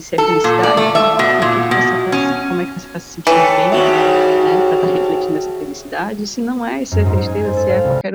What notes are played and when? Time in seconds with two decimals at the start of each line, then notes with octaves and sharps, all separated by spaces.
0.18 A4
0.44 A#2
0.63 D5
0.77 A3
0.95 E5
1.19 B2
1.42 A#2
1.71 B2
2.12 C#4
3.27 E3 A3 C#5 G5 A5
3.72 D#2 G#2 G3 F#4 E5
6.92 F#2
7.06 G#2
7.27 G#5
7.45 C5
7.57 A4
7.70 F5
7.84 C2